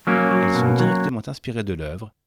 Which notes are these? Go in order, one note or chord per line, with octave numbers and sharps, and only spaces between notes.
F#3 A#3 C#4
F#3
B2
F#3